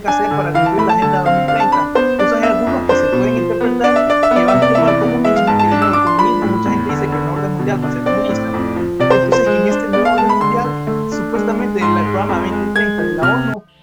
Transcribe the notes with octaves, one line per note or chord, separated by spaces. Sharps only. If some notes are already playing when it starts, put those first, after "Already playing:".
D4 G#5
D3
E3 F5
A5
A3 B5
A5
D3 A5
C4 F5
D4 F5
A5
D4 B5
B3 C5
D4 D5
B3 E5
F2
D4 C5
B2
F3
B3
D4 D5
E5
D4 D5
E5
B3
D5
E5
C3
D5
E3 E5
D5
B3
G#3 E5
F5
G#2 A5
A5
D4
E6
D4 D6
C6
F3 B5
A2
E2
D3
D3
D3
B2
D4
C4 D5
A2
F2
F3
C3 D5
C5
F3
C5
G#3
D4
B3 D5
F5
G#3 A5
B5
D3 C6
D3
A3
D4
G#3
G#3
G#2 C6
G#3
F2
G#3
G#3 G#6
F3
C3 F6